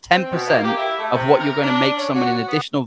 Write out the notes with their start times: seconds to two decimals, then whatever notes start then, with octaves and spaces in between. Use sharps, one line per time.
0.13 C4
0.32 B2
0.47 A#3
0.63 G4
0.77 E4
0.99 A3
1.12 C3
1.39 A#4
1.61 D4
1.96 C#4
2.14 F#4
2.47 B3